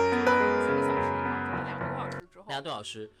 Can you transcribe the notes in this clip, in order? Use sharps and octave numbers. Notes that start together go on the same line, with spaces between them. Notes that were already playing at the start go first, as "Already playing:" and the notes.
Already playing: F#2 A#4
B3
B4
G#3
C#3
F#2
B3
F#1
F#1